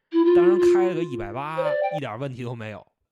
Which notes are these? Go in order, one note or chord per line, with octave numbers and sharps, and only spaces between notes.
E4
F4
F4
C5
D5
G5